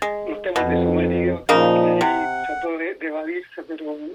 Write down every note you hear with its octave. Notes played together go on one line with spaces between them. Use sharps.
G#3
F2 B2
A#2 C#3 F3 A#3 D#4
C3 F#5